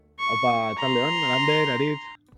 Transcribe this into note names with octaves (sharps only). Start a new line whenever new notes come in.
C#6
A#5 C6